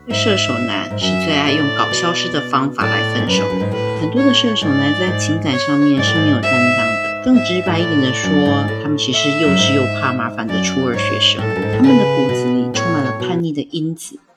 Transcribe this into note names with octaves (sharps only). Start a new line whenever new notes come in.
G#2 E5
G#2
F#2 E5
A2 D5
B2
A2 D5
G#2
F#2 B4
G#2
F#2
G#2
A2 B4
C#5
G#2 D5
G#2
C#5
G#2 D5
A2
G#2
G#2 E5
G#2 E5
G#2
A2 D5
F#2
G#2
A2
E5
F#2
G#2
F#2 D5
G#2 C#5
A2 A4
G#2
F#2
G#2
A2
C#3 B4
B2
A2 C#5
B2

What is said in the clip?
射手男是最爱用搞消失的方法来分手的，很多的射手男在情感上面是没有担当的。更直白一点的说，他们其实幼稚又怕麻烦的初二学生，他们的骨子里充满了叛逆的因子。